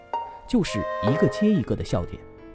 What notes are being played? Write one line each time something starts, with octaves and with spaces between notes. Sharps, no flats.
A#5
C5 D#5
G#4